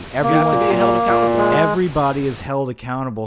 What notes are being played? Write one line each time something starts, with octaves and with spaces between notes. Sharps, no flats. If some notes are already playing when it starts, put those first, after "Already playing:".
A#3
A#2
A#3
A#2
G#3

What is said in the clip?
you Everyone have to be held accountable. Everybody is held accountable.